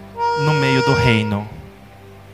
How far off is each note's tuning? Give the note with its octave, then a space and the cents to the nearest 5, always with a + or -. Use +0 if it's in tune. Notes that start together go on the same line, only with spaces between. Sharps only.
A#4 +20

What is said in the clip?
no meio do reino.